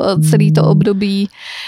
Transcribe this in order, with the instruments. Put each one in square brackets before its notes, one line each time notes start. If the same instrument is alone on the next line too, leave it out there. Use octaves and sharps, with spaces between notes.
[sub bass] D#3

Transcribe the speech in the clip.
celý to období.